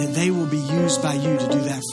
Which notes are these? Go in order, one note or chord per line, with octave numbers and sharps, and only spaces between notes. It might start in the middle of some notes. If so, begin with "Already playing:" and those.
Already playing: D4
C#4
C4
C#4
C4
C#4
D4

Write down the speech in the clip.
that they will be used by you to do that,